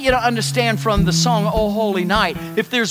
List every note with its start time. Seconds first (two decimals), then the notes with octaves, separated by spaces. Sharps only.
0.09 C#3
0.97 E3
1.56 G#3
2.15 F#3
2.35 E3